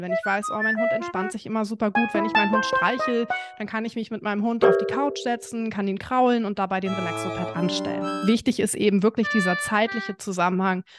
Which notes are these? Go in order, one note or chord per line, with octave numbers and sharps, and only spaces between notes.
E5
F#6
D#6
A6
E5
F4
F#4
G#5
E4
A5
C5
C5
D#5
F#5
G4 A#4 B4 C#5 D5 E5
A2 E5 G#5 D6
F#3 G3 D4 C6
E6 G6 G#6
D5
G4